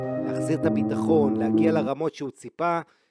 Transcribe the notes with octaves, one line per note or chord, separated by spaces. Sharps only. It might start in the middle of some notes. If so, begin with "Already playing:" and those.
Already playing: C3 D#5
D#3
A2
A2
E3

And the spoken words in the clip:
להחזיר את הביטחון, להגיע לרמות שהוא ציפה,